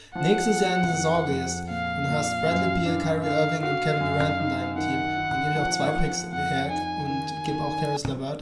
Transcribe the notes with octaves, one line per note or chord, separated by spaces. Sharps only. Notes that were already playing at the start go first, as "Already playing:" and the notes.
F3 F#5
G#4
F2
F2
A#2 F5
A#2
F#2
D4
D3 F5
F#4 F5
F#2
D#4
D#3 F#5
D#3
F3
F3
F2 F#5
D#4 G#5
D#3 G#5
D#3